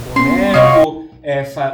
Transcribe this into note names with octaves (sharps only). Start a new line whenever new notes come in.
B3 C#4 C6
C3 F4 F#4 C#5 D#5 D#6